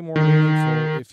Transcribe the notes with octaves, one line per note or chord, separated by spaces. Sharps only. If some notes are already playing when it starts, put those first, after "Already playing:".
D#3